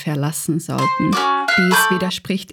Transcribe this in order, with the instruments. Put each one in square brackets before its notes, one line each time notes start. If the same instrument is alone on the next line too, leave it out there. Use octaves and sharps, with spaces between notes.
[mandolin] C5
C#4 F#4 D6
E5 F5 F#6
A3 B5 D6 G6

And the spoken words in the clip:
verlassen sollten. Dies widerspricht